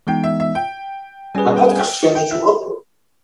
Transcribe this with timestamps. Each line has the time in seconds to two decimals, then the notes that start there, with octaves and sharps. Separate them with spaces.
0.07 E3 G#3 B3 D#4 G5
0.24 E5
0.40 E5
0.55 G5
1.35 G3 C#4 G#4 B4 G#5
1.56 G5
1.71 G#5
1.78 G5
2.15 G5
2.31 E5